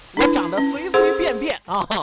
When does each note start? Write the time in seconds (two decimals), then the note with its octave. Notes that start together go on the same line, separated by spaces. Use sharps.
0.17 D4 E4 B4
0.58 C#4
0.94 G#4 A4 C5 F#5 C6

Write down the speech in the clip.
我长得随随便便啊，